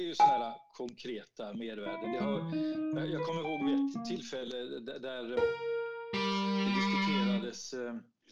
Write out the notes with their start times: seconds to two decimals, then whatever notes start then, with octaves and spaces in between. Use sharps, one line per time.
0.20 G#5
1.86 E4
2.04 F4
2.20 G#3
2.35 E3
2.52 D#4
2.75 D#4
2.93 D#3
3.19 B4
3.45 G5
3.61 C#4
3.95 A#3
5.37 A#4
6.14 G3